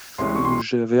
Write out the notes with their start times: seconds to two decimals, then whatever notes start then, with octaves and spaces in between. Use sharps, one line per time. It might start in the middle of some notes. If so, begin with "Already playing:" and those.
0.18 C2 C3 E3 G#3 C#4 C6
0.35 C#6
0.45 C6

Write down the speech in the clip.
où j'avais